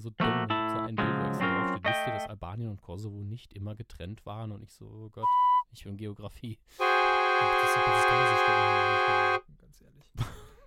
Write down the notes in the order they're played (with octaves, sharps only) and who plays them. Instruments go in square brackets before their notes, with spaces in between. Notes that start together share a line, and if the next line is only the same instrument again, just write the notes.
[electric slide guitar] F3 A3 A#3 F#4
A2 E4 A5
C#3 F3 F#3 G#3
F#3 C4 C#4 F4 A#4
A3 D#5 G5
[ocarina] B5
[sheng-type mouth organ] F#4 G#4 C5 G5 G#5